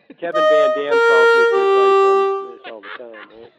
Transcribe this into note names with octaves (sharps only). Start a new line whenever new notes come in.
D#5
A#4
G4